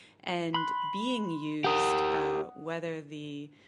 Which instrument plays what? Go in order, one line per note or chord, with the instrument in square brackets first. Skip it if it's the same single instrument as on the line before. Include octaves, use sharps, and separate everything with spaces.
[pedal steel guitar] B5 C6 F#6
[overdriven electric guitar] G4 A#4 [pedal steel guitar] F#5 D#6